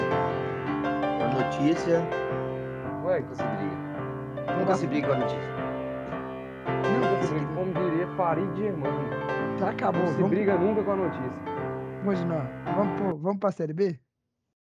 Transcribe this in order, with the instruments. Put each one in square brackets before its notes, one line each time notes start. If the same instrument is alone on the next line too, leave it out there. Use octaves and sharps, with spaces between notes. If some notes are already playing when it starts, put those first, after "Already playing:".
Already playing: [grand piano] G1 F2 C3 G4 A4 C5
G1 F2 C3 F4 A4
G4
D2 D3 G4
C5 F5
D5 G5
D2 D3 D5 G5
C5 F5
F4
C2 C3 G4
F4 A4
G4 C5
C2 C3
G1 G2 D3
G1 G2 D3 D5 G5
D2 C3
D5
D2 C3 C5 F5
C2 C3 D5
F5
A4 D5
C2 C3
C2 C3
C2 C3 F4 A4
G4 C5
C5 F5
D2 D3
D2 D3 A4 D5
D2 C3
D2 C3 A4 D5
C5
A4
G4 C5
A1 A2
A1 A2 G4 C5
G1 F2 D3 F4
G1 F2 D3
A4
C2 C3 G4
C2 C3
F1 F2 D3 F4
G4